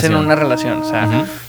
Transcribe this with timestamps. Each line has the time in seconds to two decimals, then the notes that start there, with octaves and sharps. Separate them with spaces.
0.22 D#4
1.12 D#4